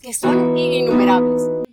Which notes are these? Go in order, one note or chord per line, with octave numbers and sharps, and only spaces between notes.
E3 B3 D#4 F#4
E3 B3 D#4 F#4